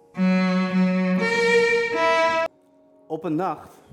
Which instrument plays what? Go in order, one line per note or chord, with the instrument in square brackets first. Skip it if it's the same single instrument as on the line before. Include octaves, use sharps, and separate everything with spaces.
[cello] F#3
F#3
A#4
E4